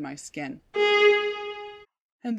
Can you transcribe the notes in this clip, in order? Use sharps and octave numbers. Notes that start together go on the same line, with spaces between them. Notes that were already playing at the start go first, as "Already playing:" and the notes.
G#4